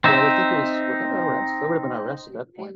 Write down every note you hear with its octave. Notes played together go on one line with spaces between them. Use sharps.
C4 D#4 E5